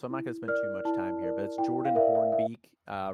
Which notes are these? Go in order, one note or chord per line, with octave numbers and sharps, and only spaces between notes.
E4
A#4 D5 F6
E4 A5
A#4 D5
E4 G5
F5
A#4 D5 E5
E5
E5